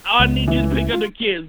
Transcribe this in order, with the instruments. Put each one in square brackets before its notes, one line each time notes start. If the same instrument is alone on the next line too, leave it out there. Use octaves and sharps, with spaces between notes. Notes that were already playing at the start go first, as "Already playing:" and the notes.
[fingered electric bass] C#2
[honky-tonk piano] E3
F4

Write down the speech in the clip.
I need you to pick up the kids.